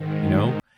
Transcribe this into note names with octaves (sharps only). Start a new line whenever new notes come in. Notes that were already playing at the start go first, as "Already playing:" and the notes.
Already playing: G#2 D#3